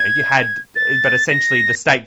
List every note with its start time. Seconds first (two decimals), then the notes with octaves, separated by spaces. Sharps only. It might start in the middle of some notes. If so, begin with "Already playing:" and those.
Already playing: G#6
0.76 A6
1.30 A#6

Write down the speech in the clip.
know, you had, but essentially the state